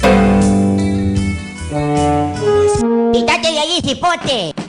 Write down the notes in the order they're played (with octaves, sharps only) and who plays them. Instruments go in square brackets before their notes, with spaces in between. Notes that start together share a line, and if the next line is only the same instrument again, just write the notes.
[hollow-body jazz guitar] G2 G3 B3 A4 C5 F#5
[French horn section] D3
G#4
A#3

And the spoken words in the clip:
Quítate de allí, cipote.